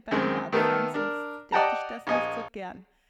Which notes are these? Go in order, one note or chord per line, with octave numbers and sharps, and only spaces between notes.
F#2 D#3 G#3 C4
D#3 A3 B3 D#4 A4 A#4
D4 A#4
D5 D#5 F#5 G5 A5 A#5
A#1 D#5 G#5